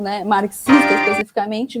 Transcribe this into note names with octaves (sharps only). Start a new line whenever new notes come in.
F3 D4 D#4 F4 G4 D5 D7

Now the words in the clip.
né, marxista especificamente,